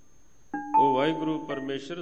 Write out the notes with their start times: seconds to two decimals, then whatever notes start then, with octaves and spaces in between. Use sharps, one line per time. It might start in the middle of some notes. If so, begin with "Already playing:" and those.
0.54 D4
0.74 A5
1.50 E5